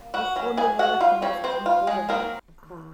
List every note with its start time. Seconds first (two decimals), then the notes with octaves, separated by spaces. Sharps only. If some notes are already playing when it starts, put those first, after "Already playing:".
Already playing: A#3
0.14 F#4 F#5
0.36 F#3 C#4
0.57 G#4 G#5
0.79 F#4 F#5
1.01 F4 F5
1.22 F3 C4 C#5
1.44 C4 C5
1.66 F4
1.87 G#3 G#4
2.09 F#3 A#3 C4 D#4 A#4